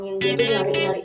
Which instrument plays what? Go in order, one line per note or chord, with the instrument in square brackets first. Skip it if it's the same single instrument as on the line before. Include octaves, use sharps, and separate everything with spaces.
[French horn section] C#3 [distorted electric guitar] B3
[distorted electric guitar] B3
C#4
E4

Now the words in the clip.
yang dia tuh nyari-nyari